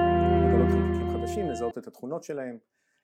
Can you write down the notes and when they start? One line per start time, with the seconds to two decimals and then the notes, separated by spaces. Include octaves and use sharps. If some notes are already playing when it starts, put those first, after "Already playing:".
Already playing: E2 E3 G3 F4